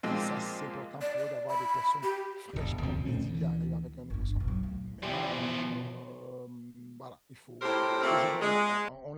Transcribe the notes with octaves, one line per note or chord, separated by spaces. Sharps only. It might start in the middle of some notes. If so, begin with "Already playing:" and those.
A#2 F3 G#3 C4
D5
D5
B5
G4
D1 G1 B2 D3
D2 C3 F3 C4
A#2 A3 C4 C#4
D2 E3
G1 G2
G2 B2
B1 F#3
D2
E3 F3 G4 D5
B2
A2 C3 G4 A#4 C5
A#2 A3 A#3 C4
G#3